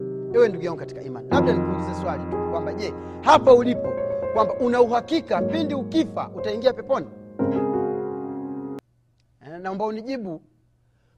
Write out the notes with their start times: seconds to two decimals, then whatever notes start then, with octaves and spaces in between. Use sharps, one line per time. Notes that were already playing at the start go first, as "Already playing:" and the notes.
Already playing: C3 D#3 F#3
0.30 F#4
1.32 F2 D#3 F#3 C4 F4
2.32 G#4
3.34 A#2 G#3 C4
3.65 D#5
3.75 C#5
3.84 C5
3.97 C#5
4.10 C#5
4.22 C5
4.35 C#5
5.36 G#2 F#3 A#3 C#5
6.38 C5
7.39 C#3 G#3 C4 A#4
7.56 G#4
7.73 F#4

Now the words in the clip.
Ewe ndugu yangu katika imani labda nikuulize swali tu kwamba je hapa ulipo kwamba una uhakika pindi ukifa utaingia peponi naomba unijibu